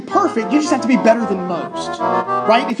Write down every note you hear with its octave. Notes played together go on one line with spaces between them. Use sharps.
A2 G4
G#4
F3 A#3 A4
G#4
A#2 F4
E4
F#3 A3 E4
D#4
F#2 C4
C4
C#3 E3
F4
E2 E4
F4
B2 F#3 A#3 E4
F4
B2 G4
G#4
F#3 A3